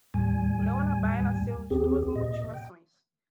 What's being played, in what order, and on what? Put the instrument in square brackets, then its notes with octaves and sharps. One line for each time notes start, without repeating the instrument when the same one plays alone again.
[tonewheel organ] D#2 A2 G3 G#5
D#2 C4 G4 G#4
A#2 D#5
G5